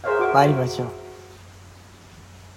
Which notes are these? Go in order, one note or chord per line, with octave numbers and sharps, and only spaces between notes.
G#4 A#4 C5 C#5 E5 F5
F#4 E5 D6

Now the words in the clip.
まいりましょう。